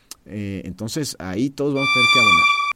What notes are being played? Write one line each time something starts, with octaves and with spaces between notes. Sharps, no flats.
D6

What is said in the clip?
Eh, entonces ahí todos vamos a tener que abonar.